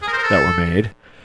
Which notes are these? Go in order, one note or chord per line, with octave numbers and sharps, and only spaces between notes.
G#4
A#4
C5
A#4
A4